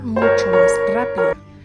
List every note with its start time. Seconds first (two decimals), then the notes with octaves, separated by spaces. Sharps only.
0.16 C5
0.22 A#4 C#5
0.53 A#4 C#5
1.17 A#4 C#5